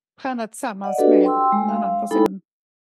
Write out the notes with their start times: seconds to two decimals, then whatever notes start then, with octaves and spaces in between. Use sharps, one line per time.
0.84 D5 D#5 F#5
0.98 D4 F#4 G4 A4 B4
1.24 G5 C6 E6
1.52 G#3
1.69 F5
2.11 G#3 D#4 E4 A4 G5 B5